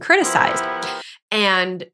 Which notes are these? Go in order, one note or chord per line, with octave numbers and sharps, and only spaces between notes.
F3 B3 E4 G4 A#4